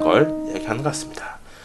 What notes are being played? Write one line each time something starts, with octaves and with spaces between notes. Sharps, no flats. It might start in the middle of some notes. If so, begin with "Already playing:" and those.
Already playing: D#4